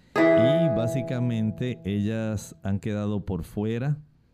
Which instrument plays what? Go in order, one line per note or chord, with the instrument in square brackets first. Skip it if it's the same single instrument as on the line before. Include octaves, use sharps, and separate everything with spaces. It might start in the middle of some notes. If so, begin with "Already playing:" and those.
[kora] E3 G#4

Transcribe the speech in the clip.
y básicamente ellas han quedado por fuera.